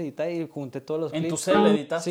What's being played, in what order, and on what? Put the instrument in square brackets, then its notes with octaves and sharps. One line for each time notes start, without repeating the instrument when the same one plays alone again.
[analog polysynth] G#3 D#4 [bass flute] A4